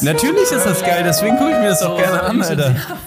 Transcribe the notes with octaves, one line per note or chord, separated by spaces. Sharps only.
A#4
B4
C#5
F5
D#5
D#5
F#5
F#5
D#5
C#5